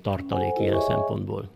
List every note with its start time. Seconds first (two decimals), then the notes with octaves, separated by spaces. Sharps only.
0.16 C#4
0.31 A4 C5 F#5 G#5
0.56 E4 G4 A4 A#4 C5 D#5
0.73 G#4 C#5 D#5 E5 G#5 C#6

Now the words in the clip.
tartalék ilyen szempontból?